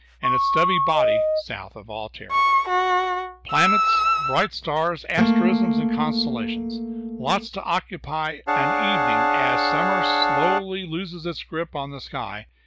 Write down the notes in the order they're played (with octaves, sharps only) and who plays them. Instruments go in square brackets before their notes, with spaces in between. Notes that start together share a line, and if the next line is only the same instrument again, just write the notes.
[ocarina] C#6
D#5
[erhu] C#6
F#4
E6
[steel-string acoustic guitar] A3 A#3
[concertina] D4 G#4 C#5 F5 F#5 A5